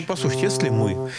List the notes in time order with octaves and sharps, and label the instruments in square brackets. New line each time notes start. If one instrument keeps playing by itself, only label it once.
[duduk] C3